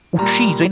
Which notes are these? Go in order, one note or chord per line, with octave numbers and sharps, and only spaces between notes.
A#2 G3 A#5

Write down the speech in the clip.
ucciso in